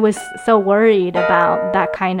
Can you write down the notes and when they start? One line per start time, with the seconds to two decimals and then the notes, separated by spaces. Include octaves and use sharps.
0.16 F#5
1.15 A#4 D#5 F5 F#5 A5 B5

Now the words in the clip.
was so worried about that kind